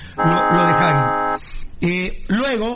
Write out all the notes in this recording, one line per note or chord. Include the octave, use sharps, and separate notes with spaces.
C4 D#4 G#4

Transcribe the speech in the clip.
lo, lo de Hagen. Eh, luego.